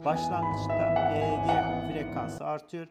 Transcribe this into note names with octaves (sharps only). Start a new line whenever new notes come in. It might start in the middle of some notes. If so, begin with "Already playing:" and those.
Already playing: E3
B3
G#5
G#2
B5
G#1
E3 E5
B3
F#5
G#2
G#5
G#1
E3 F#5
B3
G#2
G#1